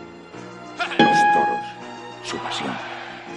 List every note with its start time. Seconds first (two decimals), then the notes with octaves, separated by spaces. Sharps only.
0.99 G#5